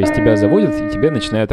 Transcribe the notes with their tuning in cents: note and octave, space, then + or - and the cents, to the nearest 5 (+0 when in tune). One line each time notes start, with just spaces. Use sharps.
D#4 -40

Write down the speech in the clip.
есть тебя заводят и тебе начинают